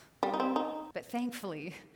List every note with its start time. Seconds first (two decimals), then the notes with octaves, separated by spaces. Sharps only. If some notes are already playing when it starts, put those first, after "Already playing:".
0.23 G3
0.34 D#4
0.40 C4
0.56 D#4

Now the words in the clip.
But thankfully,